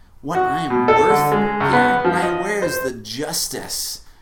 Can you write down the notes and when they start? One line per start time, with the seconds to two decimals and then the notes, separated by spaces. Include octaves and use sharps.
0.35 F#4
0.70 B2
0.88 A4
1.10 D3
1.32 G#3
1.60 C#2
1.73 B3
2.05 F3
2.22 D#5
2.62 C5